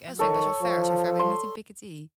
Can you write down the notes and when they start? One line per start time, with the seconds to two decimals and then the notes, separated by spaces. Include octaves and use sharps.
0.19 D#3 A4 C#5
0.62 F3
1.19 C6